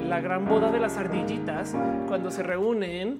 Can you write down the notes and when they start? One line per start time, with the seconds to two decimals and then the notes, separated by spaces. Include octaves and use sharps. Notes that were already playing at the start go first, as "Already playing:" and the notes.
Already playing: C#3 G3 A#3
0.46 C2 C3 F3 G#3 C#4
1.09 G#2 D#3 A#3 D#4
1.72 A#2 G3 A#3 C#4 F4